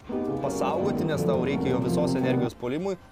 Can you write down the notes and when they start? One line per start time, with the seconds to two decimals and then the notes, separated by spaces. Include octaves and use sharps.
0.09 B3 D#4 G4
0.28 C#3
0.45 F#3 A#3 C#4
0.62 G2
0.80 D#3 G#3 B3 D#4
0.97 F#2
1.16 D3 F3 A3 D4
1.33 E2
1.51 B2 F#3 A#3 C#4
1.68 C3
1.86 F3 A#3
2.03 C3
2.21 D#3 G3 B3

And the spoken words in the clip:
pasaugoti, nes tau reikia jo visos energijos polimui.